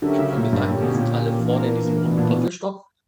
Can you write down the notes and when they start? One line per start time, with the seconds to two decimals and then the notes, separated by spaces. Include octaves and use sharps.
0.02 D3 F#3 C#4 G4 A#4 E5
0.19 C#3
0.36 A#2
0.53 G2
0.70 A#2 D3 A#3 C#4 G4
0.82 B2
0.95 A#2
1.38 E3 A#3 D4 A#4
2.06 B2 E3 B3 D4
2.18 A#2
2.30 B2